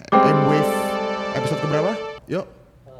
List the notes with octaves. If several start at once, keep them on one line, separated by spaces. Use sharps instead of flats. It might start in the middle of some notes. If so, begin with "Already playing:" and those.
G3 G#3 C4 A4 D5 G5 D6